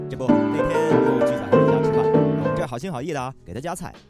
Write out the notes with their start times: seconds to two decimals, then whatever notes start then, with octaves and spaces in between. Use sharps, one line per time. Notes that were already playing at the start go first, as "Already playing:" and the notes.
Already playing: D3 F#3 A3
0.28 A2 G3 D4
0.59 C5
0.74 A#4
0.90 C2 C3 G3 A#3 D#4 A4
1.06 A#4
1.21 D5
1.52 F#2 D#3 A3 C4 C5
1.68 A#4
1.83 A4
1.93 A4
2.04 A4
2.14 F#2 D#3 A3 D4
2.45 C5